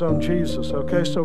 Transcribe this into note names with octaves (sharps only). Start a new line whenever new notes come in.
D#2 D#3 D5
D5
C5
C5
D3 C5